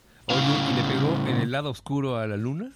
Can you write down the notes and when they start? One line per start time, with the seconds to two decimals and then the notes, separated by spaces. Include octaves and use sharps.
0.30 A2 C#3 C#4 E4 F5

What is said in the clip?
Oye, ¿y le pegó en el lado oscuro a la luna?